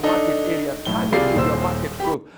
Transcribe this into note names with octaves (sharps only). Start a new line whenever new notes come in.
D4 D#4 A4
B1 A2 G7
C2 C3 F4 G#4 D5 C7
D#1 A#2 C5 E6
G4 B5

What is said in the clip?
market area, targeting your market growth.